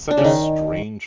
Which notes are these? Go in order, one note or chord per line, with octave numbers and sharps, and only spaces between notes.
D4
C#3
D#3